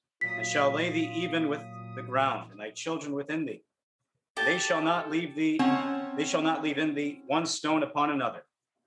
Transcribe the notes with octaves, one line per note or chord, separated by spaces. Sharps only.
A#2 F#3 F4 D#6 B6
G4 A4 A5
C4 C#4 C#5 F#5 A5